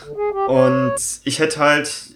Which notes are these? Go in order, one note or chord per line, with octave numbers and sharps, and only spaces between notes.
D3
G#4
G4
C#5